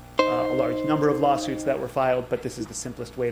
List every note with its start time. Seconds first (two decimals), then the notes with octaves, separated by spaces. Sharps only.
0.19 D#4 C5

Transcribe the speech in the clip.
uh, a large number of lawsuits that were filed, but this is the simplest way